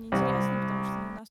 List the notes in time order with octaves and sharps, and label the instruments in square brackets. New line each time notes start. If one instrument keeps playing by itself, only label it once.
[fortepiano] C2